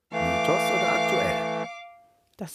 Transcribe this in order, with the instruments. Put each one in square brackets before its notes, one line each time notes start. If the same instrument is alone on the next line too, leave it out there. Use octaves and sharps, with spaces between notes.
[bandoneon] E3 A3 [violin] F5 D6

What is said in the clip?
Mythos oder aktuell? Das